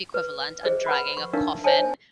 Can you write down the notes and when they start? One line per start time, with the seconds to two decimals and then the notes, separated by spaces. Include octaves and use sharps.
0.14 B4
0.63 G#4 C5 D#5 E5
0.86 B4 F#5 B5
1.17 C#6
1.33 D4 D#4 A#4 E5 F5
1.64 C5 C#5 D#5 G#5 A5